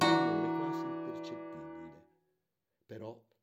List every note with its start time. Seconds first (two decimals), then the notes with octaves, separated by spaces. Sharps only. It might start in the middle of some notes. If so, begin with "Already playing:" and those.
0.01 E3 D4 F#4 A#5